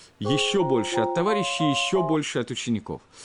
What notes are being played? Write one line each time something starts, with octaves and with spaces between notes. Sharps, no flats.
G#4 C5 G5 C#6
F4 C5 G5 A#5
F4 C5 G5 A#5
C#5 F5 C6
C#5 F5 C6
G4 C5 E5 G#5 C6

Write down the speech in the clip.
еще больше от товарищей, еще больше от учеников.